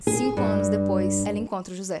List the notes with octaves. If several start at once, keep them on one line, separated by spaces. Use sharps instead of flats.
G#4
G2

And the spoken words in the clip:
Cinco anos depois, ela encontra José.